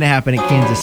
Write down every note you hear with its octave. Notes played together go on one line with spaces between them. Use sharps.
F3 F#3 D4 C#5 G#5 D#6
E2 G2 D#3
G3 G4 B4 D5 B5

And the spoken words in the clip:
to happen at Kansas